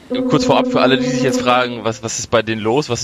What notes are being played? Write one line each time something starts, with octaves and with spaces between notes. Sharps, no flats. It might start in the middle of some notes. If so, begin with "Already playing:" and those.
B3 C4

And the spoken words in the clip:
kurz vorab für alle, die sich jetzt fragen, was, was ist bei denen los, was